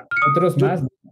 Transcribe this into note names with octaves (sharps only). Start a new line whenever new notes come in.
F6
C#7
D#6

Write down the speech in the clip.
otros más.